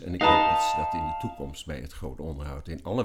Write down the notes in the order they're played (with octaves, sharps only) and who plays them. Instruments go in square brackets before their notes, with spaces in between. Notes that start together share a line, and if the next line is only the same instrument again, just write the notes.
[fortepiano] D#4 B4 A#5 [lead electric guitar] F5 A5